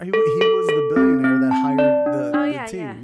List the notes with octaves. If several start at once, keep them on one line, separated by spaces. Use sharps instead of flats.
A4
A4
A4
C4
C4
A5
D5
D4
D4